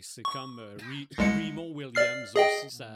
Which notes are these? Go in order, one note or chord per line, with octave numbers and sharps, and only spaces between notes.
C#6
C2 G#3 C#7
D5 F6 C7
G#4 D#5 G5